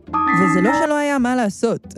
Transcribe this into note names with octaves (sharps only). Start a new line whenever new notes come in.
D#4 A5 D6 D#6
C#4 A6 B6 C7
D#4
D5 G#5 A#5 E6 A6 A#6